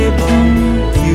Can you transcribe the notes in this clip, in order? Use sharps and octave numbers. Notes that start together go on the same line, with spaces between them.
A#3